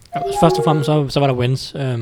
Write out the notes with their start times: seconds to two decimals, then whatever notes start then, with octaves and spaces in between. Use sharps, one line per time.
0.13 F5
0.24 G4
0.34 G#5
0.45 F#4
0.56 A#4